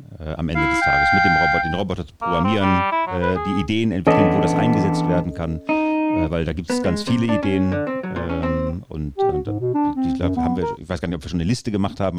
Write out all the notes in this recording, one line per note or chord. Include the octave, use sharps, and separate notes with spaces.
E4 F5
G5
A#3
C4
G3
E4
F#3
B4
G#4
E3 B3 C#4 D4 A4 D#5
D#4
B3
G#3
C3
D4
C#4
D3
C4
F#3
A#2
C#4
C4
G4
F#4
G#2
B2
D4
C4
F#2
B3
A#4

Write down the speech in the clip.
äh, am Ende des Tages. Mit dem Roboter, den Roboter zu programmieren, äh, die Ideen entwickeln, wo das eingesetzt werden kann, äh, weil da gibt es ganz viele Ideen ähm, und, und ich glaube, haben wir, ich weiß gar nicht, ob wir schon eine Liste gemacht haben,